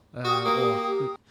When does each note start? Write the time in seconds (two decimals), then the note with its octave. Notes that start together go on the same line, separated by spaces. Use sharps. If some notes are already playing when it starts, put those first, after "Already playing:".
0.24 F#4 G4 D#6
0.45 A#3